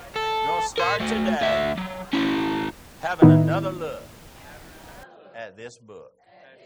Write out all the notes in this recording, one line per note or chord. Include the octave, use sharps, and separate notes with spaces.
A4
A#4 C6
A3 F#4
D2 E5
F#3
C#4 E4
A2 D#3 B3 D#4 E4